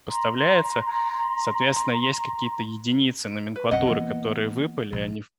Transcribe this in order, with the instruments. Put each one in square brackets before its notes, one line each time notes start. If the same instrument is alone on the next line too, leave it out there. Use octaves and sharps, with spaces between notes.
[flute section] A#5 C6
[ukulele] B4
[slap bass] B1 F#2 C4 [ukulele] D#5 F#5
[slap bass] E3 A#3 B3
A#1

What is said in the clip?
поставляется. Соответственно, есть какие-то единицы номенклатуры, которые выпали, они